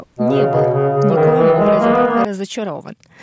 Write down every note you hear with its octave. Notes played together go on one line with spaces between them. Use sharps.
B2
C#3
B2
C#3
C#3
E3
D#3
E3
G#3
A#3
B3
A#3